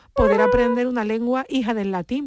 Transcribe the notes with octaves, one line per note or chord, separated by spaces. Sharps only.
C#5
C5
C#5
A4
B4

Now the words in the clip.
poder aprender una lengua hija del latín.